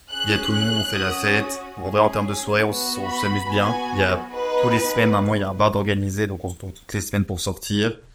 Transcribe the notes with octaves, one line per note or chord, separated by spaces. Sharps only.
C#4 G#4 F#6
F#6
C#4 F#4 D#6
C#4 G#4
B3 F#4
B5
B3 F#4 G#5
B3 D#4 G#4 B4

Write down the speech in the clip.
Il y a tout le monde, on fait la fête. En vrai, en termes de soirée, on, s'amuse bien. Il y a tous les semaines, normalement, il y a un bar d'organisé, donc on se retrouve toutes les semaines pour sortir.